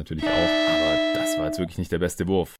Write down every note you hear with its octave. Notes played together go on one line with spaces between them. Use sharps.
D#4 D5 E5